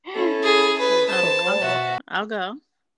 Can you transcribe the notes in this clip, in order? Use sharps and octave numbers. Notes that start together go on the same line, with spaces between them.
C#4 E4 A4
G#4
B4
C5 A5
B2 F#4 E5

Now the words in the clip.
Um, I'll, I'll, go.